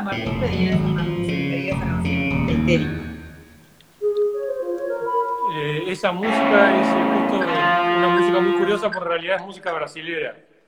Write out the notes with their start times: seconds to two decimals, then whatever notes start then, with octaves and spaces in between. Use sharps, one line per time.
0.12 A2
0.26 F1
0.52 F#3
0.72 G#1
0.98 F3
1.28 C#3
1.71 F1
2.05 C#3
2.30 D#1
2.48 D#2
2.74 E2
4.01 G#4
4.16 G#4
4.34 C#5
4.47 C5
4.61 F4
4.74 C#5
4.89 A#4
5.06 B5
6.24 A2 C#3
7.49 F3 F4